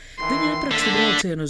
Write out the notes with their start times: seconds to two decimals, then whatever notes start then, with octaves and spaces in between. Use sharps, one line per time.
0.18 D#3 E3 C6
0.71 D3 A3 A#3 D4 B6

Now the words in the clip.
viņa apraksta braucienu